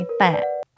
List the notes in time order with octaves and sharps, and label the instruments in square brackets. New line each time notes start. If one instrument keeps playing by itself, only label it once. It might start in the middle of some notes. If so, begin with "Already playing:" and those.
Already playing: [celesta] B4 C#5
A#4
B4
D5
F#5